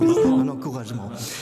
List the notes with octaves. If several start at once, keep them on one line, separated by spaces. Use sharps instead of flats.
E4
F4
A4
C4